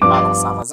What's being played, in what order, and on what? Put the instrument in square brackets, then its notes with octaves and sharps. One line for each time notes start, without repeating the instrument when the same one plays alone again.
[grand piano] G2 F3 B3 D4 [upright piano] D6